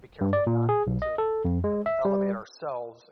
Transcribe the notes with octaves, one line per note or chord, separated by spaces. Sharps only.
G2
D5
A#2
G#4
B1
D#5
A4
F2
G#3
E5
G3